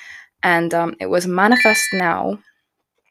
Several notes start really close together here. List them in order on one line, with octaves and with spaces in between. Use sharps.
A6 B6 D7